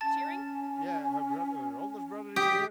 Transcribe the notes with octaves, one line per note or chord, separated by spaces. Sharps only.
C#4 A5 A6
G4 D#6 B6